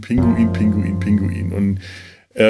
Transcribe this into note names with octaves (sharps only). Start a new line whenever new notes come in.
F#2 F3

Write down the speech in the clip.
Pinguin, Pinguin, Pinguin. Und er,